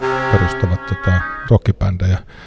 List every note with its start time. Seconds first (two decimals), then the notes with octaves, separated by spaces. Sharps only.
0.02 C3 C#4
0.81 C#4
1.01 C#4
1.19 D#4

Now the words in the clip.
perustavat tota, rockibändejä,